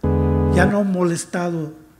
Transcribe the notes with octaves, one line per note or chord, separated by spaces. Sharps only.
E2 D3 G#3 B3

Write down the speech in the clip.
ya no molestado